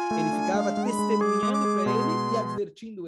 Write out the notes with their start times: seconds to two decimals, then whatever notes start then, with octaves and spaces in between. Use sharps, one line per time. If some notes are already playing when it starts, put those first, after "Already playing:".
Already playing: F4 G#5
0.11 A3
0.32 D4
0.54 G#3 F5
0.77 G#3
0.88 B5
0.99 G#3
1.21 G#4 D6
1.43 G#3
1.53 D6
1.65 G#4
1.86 B2 C6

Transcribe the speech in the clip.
ele ficava testemunhando para ele e advertindo